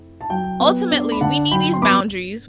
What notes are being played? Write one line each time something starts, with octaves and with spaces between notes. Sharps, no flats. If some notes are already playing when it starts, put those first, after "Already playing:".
A5
F#3 G5
B3
D4
B5
D3 F#5 A5
F#3 G5 B5
C6
B3 B5 D6